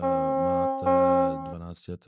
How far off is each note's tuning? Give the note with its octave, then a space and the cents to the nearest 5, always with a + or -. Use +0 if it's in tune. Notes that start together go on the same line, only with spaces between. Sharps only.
C4 +40
C4 +45